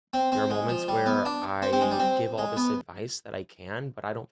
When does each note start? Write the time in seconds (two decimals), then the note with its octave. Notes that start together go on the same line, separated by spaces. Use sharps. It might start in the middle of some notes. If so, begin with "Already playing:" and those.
0.13 C4
0.32 C4
0.50 G#3
0.69 F3
0.88 G3
1.06 B3
1.25 D4
1.62 C4
1.73 C4
1.81 G#3
1.91 G3
1.99 C4
2.38 G#3
2.57 B3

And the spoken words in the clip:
there are moments where I give all this advice that I can, but I don't